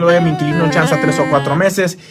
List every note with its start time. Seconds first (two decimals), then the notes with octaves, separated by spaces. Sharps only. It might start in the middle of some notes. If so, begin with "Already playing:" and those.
Already playing: C#3
0.09 F4
0.17 F#4
0.25 F4
0.31 F#4
0.39 F4
0.50 D3 E4
0.61 D4
0.71 C4
0.81 B3
0.87 C#4
0.92 D#3 C4
1.06 E3
1.20 D#3
1.33 C#3 C#4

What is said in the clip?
le doy a mi inquilino chance a tres o cuatro meses.